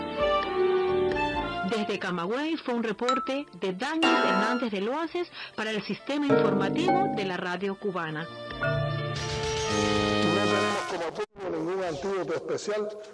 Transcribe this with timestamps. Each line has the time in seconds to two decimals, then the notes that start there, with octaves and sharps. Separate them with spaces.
0.18 D5
0.48 F#4
1.15 A5
1.45 F5
3.09 E6
4.03 G3 B3 C4 E4 F#4 A4 F6 F7
6.29 G#1 D3 A#4 D#5
6.88 C#5 G5
8.62 A#2 D3 E5
9.19 A4
9.67 G#2 D#5
10.46 F4 F#5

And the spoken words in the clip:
Desde Camagüey fue un reporte de Danis Hernández de Loaces para el sistema informativo de la radio cubana. No tenemos como pueblo ningún antídoto especial